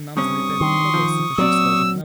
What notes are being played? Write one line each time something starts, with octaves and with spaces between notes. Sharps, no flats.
G2 C3 C#4 C#6 D#6
D#3 C6
F3
A#2 F#3 C4 D5 E6